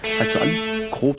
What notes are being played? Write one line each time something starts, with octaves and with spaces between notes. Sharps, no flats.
A3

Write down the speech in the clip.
Halt so alles grob.